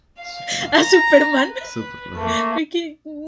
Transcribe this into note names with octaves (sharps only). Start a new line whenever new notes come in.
F5
A#5
B4
A3 A#3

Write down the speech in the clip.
a Superman, ajá. güey, que